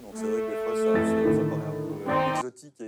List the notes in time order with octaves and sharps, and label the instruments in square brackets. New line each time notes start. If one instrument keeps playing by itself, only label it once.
[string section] A3
[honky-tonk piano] F2 E3 A6
A2 D3 D#3
[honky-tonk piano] G#1 D5 A6 [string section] C4 D#4